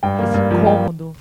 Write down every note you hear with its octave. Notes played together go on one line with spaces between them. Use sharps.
G2 G5
A#3
G2
F3
G5